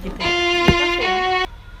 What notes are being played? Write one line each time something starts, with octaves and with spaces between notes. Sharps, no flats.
F4
F#4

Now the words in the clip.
gitu ya? ya pasti kan.